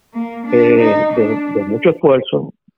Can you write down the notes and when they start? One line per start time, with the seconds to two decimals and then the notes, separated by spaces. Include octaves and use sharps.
0.14 A#3
0.47 D4
0.80 D#4
1.12 D4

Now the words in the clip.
eh, de, mucho esfuerzo,